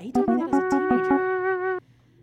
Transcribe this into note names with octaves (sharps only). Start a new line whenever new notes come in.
B3 G4
A#3 F#4
B3
E4
C#4 F#4
C#4
B3
C#4